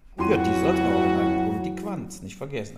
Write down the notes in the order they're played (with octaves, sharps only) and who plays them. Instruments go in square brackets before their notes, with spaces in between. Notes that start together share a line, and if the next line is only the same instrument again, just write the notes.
[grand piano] F2 C6 D#7 [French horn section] C#3 E3 F#4 [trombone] F#3 [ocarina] E4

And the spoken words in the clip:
Ja, die sollte man auch enteignen und die Quanz, nicht vergessen.